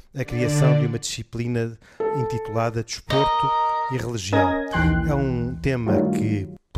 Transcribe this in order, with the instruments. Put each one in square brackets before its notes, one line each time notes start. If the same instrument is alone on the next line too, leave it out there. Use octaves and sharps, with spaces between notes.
[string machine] D3 D4
[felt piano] A4
[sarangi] A#4 [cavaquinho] D#5
[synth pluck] C#4 A#4 D#5 G#5 G#6 A#6
A#1 D#2 E3 G5 C6 F#6
G2 D#3 F#3 G3 A3 F4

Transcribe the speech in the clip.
a criação de uma disciplina intitulada Desporto e religião. É um tema que